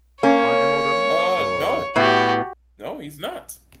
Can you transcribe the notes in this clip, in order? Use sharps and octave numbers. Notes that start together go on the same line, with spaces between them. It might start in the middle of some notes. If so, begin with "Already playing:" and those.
A#3 C#4 C#5
A2 B3 F#4 G4